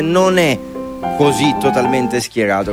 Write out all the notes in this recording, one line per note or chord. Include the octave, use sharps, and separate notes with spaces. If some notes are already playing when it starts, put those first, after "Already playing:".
Already playing: E3 G3
C4
C4
C4
F3 F5 G5
G5 A5
G#2
G5 A5
G#3
F#5 G#5
A#3 G5 A5